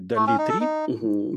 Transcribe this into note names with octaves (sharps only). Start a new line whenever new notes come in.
A3
C#4
D#4
A4
D#4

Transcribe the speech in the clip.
DALI 3, угу.